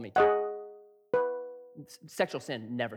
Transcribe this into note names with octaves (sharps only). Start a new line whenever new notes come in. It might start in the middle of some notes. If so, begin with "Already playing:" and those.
G#4 D#5 F#5
B4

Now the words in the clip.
me to. Sexual sin never